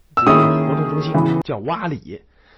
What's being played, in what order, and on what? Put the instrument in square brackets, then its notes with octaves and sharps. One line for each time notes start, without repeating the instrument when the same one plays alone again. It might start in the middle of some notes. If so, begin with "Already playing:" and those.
[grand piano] E6
[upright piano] D#3 A#3 C#4 E4 G#4 [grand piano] D#6
[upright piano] C#3 E3 B3